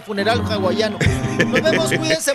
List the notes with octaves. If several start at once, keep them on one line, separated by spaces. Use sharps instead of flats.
G#2
F#2
G#2
A#2
C3
G#2
A#2
G#2
C3
C3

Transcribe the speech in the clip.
funeral hawaiano. Nos vemos, cuídense